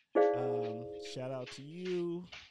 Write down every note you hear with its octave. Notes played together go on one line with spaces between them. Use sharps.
D#4 E4 G#4 C5 D5 F5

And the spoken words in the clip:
Um, shout out to you